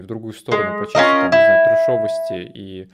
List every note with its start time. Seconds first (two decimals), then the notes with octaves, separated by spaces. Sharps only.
0.52 G#3
0.95 C#4 F4 A#4 D#5
1.32 E4